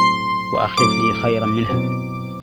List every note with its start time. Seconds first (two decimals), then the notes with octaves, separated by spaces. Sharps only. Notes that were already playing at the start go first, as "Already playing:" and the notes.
Already playing: A2 F#3 A3 C4 C6
0.77 A2 F#3 A3 C4 D6
1.68 B2 F#3 C4 E4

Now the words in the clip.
وأخلف لي خيرا منها.